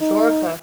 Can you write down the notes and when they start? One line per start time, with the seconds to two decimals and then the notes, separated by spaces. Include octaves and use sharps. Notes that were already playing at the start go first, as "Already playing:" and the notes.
Already playing: D#4